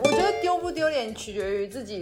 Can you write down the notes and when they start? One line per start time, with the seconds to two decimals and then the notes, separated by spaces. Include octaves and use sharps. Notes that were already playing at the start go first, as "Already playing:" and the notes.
0.05 D5
0.12 A4
0.19 F5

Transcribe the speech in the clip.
我觉得丢不丢脸取决于自己。